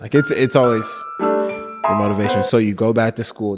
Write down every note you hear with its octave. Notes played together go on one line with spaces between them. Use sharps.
F6
D6 E6
G3 A3 D4 E6
D7
E5 G#5 A#5 C6 D#6
B3 C5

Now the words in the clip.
Like it's it's always your motivation. So you go back to school.